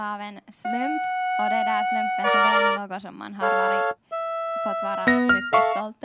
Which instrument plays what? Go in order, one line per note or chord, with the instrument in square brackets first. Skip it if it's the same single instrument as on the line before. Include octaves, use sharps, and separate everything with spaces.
[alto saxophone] F#5
[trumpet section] A#4 D5
[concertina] A4 C#5 F5
E5
[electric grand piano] B3 A#6
F6
[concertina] A4 [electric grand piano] E5 F5 C#6